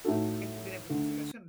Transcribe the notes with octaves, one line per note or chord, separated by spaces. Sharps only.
A2 A3 D#4 F#4 A4
D2 D3 A3